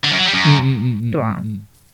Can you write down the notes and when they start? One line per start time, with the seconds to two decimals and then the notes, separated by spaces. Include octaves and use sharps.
0.04 D3
0.12 F#2
0.19 F#3
0.26 G3
0.33 F#2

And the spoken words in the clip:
嗯嗯嗯嗯，对啊。